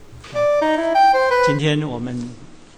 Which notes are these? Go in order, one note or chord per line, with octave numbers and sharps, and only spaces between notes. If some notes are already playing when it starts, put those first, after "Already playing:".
D5
D#4
E4
G5
C5
B4